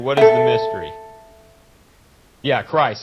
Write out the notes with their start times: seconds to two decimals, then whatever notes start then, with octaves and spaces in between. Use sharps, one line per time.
0.17 A4 E5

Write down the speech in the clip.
What is the mystery? Yeah, Christ.